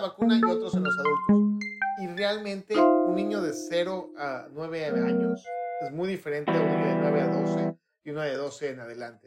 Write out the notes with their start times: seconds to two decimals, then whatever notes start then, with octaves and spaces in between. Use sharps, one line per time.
0.22 A#3
0.43 A4
0.73 F#3
0.85 F6
1.05 C6
1.29 G#3
1.61 C7
1.82 G5
2.17 A6
2.75 D#4 F4 C5 E5 F5 C6
4.88 F#3 A3 B3 A#4
5.46 B4 F5
6.48 E3 G3 B3 E4 F#4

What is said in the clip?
vacuna y otros en los adultos. Y realmente un niño de 0 a 9 años es muy diferente a un niño de 9 a 12 y una de 12 en adelante.